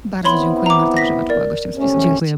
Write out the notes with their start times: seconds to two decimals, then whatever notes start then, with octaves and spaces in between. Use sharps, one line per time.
0.24 B3 C4 E4 C#5 B5 C6
0.66 A#5 D6
0.97 A#6 B6
1.29 A#4 D5
1.76 C3 A3 C#4